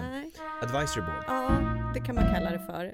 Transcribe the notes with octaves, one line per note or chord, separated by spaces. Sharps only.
D#4
A#1 A3 C4 E4
F#3 G#3 E4 E5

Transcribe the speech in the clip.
Nej. Advisory Board? Ja, det kan man kalla det för.